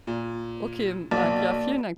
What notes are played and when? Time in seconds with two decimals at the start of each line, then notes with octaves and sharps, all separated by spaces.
0.07 A#2
1.11 B1 A#3 D5 A5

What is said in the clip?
Okay, Marc, ja, vielen Dank.